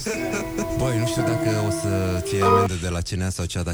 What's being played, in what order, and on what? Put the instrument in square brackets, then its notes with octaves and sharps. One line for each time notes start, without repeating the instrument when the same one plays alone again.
[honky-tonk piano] B2 C#7 D#7 [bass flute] E4 [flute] E5
[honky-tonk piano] D#3 F5
[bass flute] G4
[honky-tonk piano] A#3 F4 [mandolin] A#4 D#6 [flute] B5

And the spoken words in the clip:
Băi, nu știu dacă o să ți iei amendă de la CNA sau cea, dar